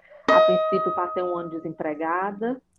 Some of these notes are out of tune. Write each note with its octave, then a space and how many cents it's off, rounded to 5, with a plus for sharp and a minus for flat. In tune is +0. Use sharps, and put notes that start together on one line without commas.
D#5 +20